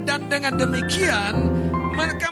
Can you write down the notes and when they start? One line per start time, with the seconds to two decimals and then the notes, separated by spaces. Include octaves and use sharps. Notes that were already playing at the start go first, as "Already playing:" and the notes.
Already playing: A2 E3 G3
0.51 F2 D3 F3 E6
0.62 F6
0.73 G6
0.82 A6
0.93 A6
1.03 G6
1.13 F6
1.33 E2 C3 F3
1.74 C6
1.84 C6
1.94 A#6
2.04 A6